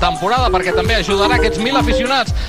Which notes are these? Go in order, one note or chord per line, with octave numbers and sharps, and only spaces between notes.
F#5
F#4
A4
G4
D#4
A#4
D4
C5